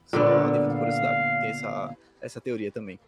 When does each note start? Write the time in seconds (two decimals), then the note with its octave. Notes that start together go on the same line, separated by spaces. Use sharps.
0.13 A#2 D3 B3
0.70 F5